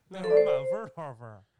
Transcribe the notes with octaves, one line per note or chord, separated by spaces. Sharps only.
A4
D5
C5